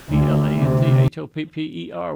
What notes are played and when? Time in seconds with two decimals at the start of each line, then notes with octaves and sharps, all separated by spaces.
0.10 D2
0.56 C3